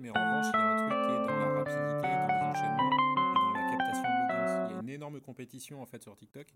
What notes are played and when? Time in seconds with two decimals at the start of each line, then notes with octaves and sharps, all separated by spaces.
0.15 A3 F#5
0.54 A3 E5
0.90 C4 D5
1.28 D3 C5
1.66 D3 D5
2.03 F#3 F#5
2.29 F#5
2.41 D3
2.55 G5
2.79 C4 B5
2.92 B5
2.99 C6
3.16 F#3 C6
3.36 C6
3.55 C4 A5
3.80 G5
3.92 C4
4.04 F#5
4.29 F#3 E5